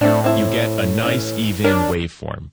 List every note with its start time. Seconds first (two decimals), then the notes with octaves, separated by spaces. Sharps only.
0.01 A2 A3 C4 D4
0.24 C4 E4 A5
1.02 E3 C#4
1.64 D4 A#4 C#5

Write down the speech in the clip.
you get a nice even waveform.